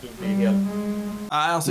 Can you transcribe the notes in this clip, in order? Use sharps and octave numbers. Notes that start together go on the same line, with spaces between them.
G3
G#3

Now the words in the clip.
du blir helt... Alltså,